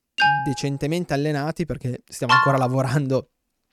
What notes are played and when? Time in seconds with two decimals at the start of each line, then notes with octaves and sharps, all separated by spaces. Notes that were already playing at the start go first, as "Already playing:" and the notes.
0.18 G#5 G6 F7
2.29 A5 C6 C#6 F6 A6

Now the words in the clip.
decentemente allenati, perché stiamo ancora lavorando